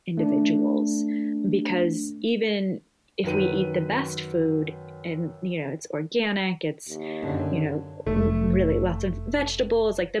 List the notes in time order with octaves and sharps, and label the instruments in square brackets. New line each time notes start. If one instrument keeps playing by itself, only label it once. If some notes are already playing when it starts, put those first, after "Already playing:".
[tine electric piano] A3 D4
[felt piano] F#2 D#3 B4 D#7
[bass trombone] D#2
[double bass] F#2 D3 [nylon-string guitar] C#4
[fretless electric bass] F1 [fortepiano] A3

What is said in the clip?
individuals. Because even if we eat the best food and, you know, it's organic, it's, you know, really lots of vegetables, like the